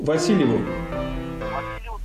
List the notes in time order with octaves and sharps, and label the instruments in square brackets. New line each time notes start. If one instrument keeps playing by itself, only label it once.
[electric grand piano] E3 F4
G4
F2 A4
E3 C5
C3 D5
E3
A2 C5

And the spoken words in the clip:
Васильеву. Васильеву